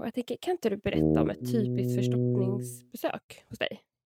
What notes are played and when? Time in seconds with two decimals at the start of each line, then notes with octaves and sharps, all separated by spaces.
0.94 D#2
1.42 B2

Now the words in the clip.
Och jag tänker, kan inte du berätta om ett typiskt förstoppningsbesök hos dig?